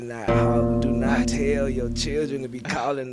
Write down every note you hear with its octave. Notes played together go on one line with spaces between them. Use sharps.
D#1 E2 A#2